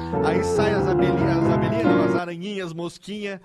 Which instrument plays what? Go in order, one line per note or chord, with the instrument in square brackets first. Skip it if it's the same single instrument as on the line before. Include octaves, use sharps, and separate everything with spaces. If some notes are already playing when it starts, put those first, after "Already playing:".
Already playing: [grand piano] E2
[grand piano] C#3 F#3 A#3 [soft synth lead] A4
[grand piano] F2 [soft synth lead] A4
[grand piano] C3 E3 G3 [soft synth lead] G#4
[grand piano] D2 [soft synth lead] G4
[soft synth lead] F4
[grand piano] C#3 F#3 A#3
[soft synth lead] F4
[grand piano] C#2 [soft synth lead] E4
[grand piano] B2 G#3 [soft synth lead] E4
[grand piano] A2 [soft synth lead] E4
[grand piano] F#3 A#3 C#4 F4 [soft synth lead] D4